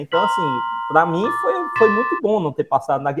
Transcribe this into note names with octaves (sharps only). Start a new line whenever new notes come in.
A#5 C6 F6 B6 F#7
D6 A6
C6 D6 A6 B6 E7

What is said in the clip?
Então, assim, para mim foi, foi muito bom não ter passado na...